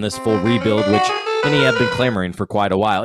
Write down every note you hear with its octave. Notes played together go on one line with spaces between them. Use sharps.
C4
C4
C4
C#4
D4
F#4
G#4
A4
B4
A#4
B4
B4